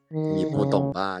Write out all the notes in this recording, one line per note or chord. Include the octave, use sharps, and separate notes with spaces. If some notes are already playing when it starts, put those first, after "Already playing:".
D#3
C#3